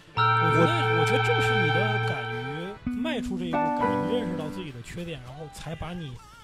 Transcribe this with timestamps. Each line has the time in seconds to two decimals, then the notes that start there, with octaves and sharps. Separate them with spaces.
0.17 A#2 A4 G5 A#5 E6 F6
2.87 B3
3.53 D4 F#5 A5
3.81 G2 B4 B5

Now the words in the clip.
我觉得，我觉得正是你的敢于迈出这一步，敢于认识到自己的缺点，然后才把你